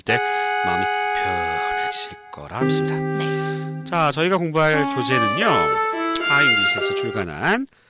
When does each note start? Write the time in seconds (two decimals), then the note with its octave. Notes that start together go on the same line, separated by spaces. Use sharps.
0.09 G#4 F#5
2.61 D#3 C4 G4
4.73 C#4
5.11 D5
5.44 A4
5.92 E4
6.23 F5
6.81 G4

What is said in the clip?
때 마음이 편해지실 거라 믿습니다. 네. 자, 저희가 공부할 교재는요, Hi English에서 출간한